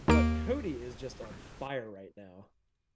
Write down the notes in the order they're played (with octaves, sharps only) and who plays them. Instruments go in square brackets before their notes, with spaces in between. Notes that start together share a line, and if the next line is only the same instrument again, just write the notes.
[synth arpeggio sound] D#2 A#3 D7